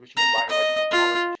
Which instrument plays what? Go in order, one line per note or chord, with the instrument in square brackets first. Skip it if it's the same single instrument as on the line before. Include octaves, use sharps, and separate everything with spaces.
[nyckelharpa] A#5
D#5
F4